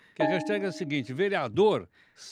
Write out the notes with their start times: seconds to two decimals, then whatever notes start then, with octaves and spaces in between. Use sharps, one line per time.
0.20 D4 D#4 D#5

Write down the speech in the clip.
que a hashtag é a seguinte: vereador,